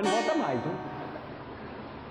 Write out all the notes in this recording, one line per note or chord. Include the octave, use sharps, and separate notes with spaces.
D4 D#4 F#4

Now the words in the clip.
e não volta mais. Né?